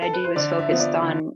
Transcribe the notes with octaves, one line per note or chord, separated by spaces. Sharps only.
A4
B4
C5
D3 D5
E5
F3 B3
D5
D3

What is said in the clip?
I do is focused on